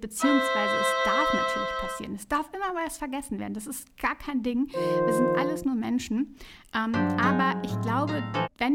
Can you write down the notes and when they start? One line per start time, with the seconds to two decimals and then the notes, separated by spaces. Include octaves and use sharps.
0.21 C5 E5
4.74 D#3 F3 F4 C5
6.94 G2 F#3 D4 G4 C5
7.22 F#3 G#3 D#4 A6 D#7
7.69 A2 C4
8.07 A3 F5 A#5
8.34 E3 F3 A4 A#6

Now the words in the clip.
beziehungsweise es darf natürlich passieren. Es darf immer mal was vergessen werden. Das ist gar kein Ding. Wir sind alles nur Menschen. Ähm, aber ich glaube, wenn